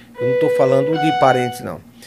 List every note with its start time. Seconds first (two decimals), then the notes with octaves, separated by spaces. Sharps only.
0.16 B4
0.94 F#5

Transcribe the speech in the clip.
Eu não estou falando de parentes, não.